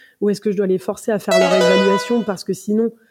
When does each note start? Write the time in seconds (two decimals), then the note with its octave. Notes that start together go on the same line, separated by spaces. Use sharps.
1.31 E5
1.41 C#4
1.51 D#5
1.61 B4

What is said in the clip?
ou est-ce que je dois les forcer à faire leur évaluation parce que sinon